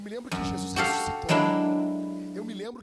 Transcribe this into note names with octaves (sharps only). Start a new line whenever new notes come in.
F#2
F#4 G4 A4 F5
F#3 G#3 A#3 D4 E4